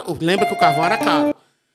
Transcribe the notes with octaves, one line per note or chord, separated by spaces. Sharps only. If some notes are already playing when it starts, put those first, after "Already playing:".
F5
F5
G#5
D4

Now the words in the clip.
lembra que o carvão era caro.